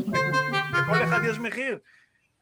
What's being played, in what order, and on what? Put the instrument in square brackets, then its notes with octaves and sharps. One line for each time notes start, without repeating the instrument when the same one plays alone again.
[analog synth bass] D3 [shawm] C5
[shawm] C5
G4
[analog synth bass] C#3 [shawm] F4
[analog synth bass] E3 [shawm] F#4
[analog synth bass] E3
[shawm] F4
[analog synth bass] D#3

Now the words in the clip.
לכל אחד יש מחיר.